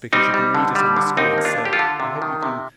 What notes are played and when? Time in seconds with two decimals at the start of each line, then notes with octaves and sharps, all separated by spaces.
0.13 G3 C4 D#4
0.34 G3
0.55 D3
0.75 G3
0.96 D3
1.17 D#2 C4 D#4
1.38 A#3
1.45 D4 F4
1.58 D3
1.65 G4
1.73 F4 A4
1.79 D3
2.00 C3
2.22 D#3
2.43 C3